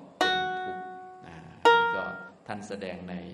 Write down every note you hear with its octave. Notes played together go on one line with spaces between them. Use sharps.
F#4
A#4